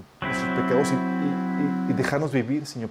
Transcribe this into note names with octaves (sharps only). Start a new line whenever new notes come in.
F#3 C4 E4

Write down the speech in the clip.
nuestros pecados y- y dejarnos vivir, Señor.